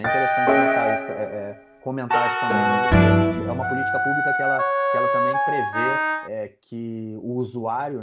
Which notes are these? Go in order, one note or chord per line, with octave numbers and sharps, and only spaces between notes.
D#5 G5 F#6 A6
C#4 G#4 E5
F#4 A#4 A5
G#2 B2
G2 F3 D4 E4
F#5
C#5
G#5
D#4